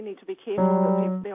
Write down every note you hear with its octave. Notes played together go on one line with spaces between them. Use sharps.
F#3 G3